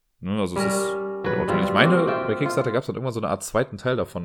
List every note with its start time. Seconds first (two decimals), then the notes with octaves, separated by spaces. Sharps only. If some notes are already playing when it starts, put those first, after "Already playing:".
0.56 G3 C#4 A#4
1.24 F#3 B4
1.48 G3 C4 F4
1.79 A#3 C4 F#4
2.07 F4 E5 G5
2.46 F4